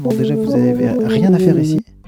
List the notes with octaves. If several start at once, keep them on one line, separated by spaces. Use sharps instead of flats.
B3
A3
C#4
B3
B3
A3
F#3
E3
D#3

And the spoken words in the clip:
bon, déjà, vous avez rien à faire ici.